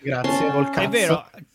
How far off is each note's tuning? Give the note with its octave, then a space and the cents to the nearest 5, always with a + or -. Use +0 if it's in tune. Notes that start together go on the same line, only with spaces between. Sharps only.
C#4 +0 A5 +0 C6 +0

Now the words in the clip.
grazie, col È vero,